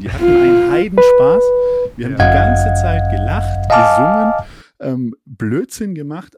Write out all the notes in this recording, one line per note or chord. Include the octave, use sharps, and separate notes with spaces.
F4
B4
G1 F#2 D#5 F5 F#5 G#6
D#5 F5 G#5 A5 D6 F6